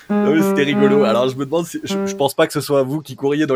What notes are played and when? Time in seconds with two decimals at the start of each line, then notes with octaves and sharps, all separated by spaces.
0.10 G#3
0.39 G3
0.69 G#3
1.90 G3